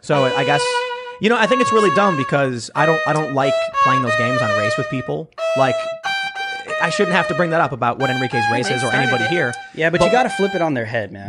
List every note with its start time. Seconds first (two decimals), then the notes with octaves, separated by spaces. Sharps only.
0.14 B4
1.45 C#5
2.76 D#5
3.41 E5
3.75 C#5
4.07 D#5
5.39 E5
6.04 G5
6.37 G5
6.69 D#5
8.01 G5
8.33 G#5
8.66 G5
9.97 E5
10.30 G5